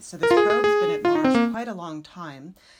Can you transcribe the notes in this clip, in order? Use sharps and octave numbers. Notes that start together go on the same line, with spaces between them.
A#4
F4
G#4
G#4
G#4
F4
D#4
C4
A#3